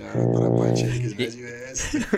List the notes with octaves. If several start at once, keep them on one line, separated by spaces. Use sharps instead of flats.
A#1 B2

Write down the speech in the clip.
Para Pacheli, que Y-.